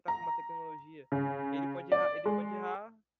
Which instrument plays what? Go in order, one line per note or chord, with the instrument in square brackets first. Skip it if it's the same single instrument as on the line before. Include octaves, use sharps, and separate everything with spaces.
[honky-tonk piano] A#5
C#3
D5
G#3